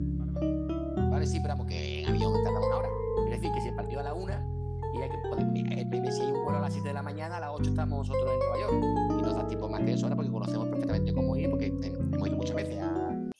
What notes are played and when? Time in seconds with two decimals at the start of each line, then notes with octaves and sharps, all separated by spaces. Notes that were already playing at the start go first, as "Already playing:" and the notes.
Already playing: C#2 C#3 F3 D4
0.36 D5
0.42 D#4 D#5
0.69 E4 E5
0.97 E2 B2 G3 F#4 F#5
2.07 G#1 G#2 E3 A3 G4 G5
2.21 A4 A5
2.34 A#4 A#5
2.49 B4 B5
2.62 C5 C6
3.17 A1 A2 E3 G3 A4 A5
3.45 G#4 G#5
4.28 G1 F2 C3
4.82 A4 A5
4.96 A#4 A#5
5.10 A4 A5
5.24 G4 G5
5.37 B2 F#3 A3 F4 F5
5.93 F#4 F#5
6.07 G#4 G#5
6.20 G#4 G#5
6.35 A#4 A#5
6.48 G#2 E3 G3 B4 B5
7.58 G1 G2 D3 G3 B3
8.13 C5 C6
8.27 C5 C6
8.41 C#5 C#6
8.55 C5 C6
8.68 A1 G#2 F3 A#3 D4 A#4 A#5
8.82 A4 A5
8.96 G#4 G#5
9.10 D#4 D#5
9.24 E4 E5
9.78 B2 F#3 A3 C#4 E4
10.48 D4 D5
10.61 D4 D5
10.75 C#4 C#5
10.89 G#1 F#2 D3 F#3 B4
11.16 C4 C5
11.44 C#4 C#5
11.99 F2 C#3 E3 G#3 C4
12.13 D4 D5
12.27 D#4 D#5
12.40 B4
12.54 D#4 D#5
12.82 E4 E5
12.95 F#4 F#5
13.09 F3 G#3 B3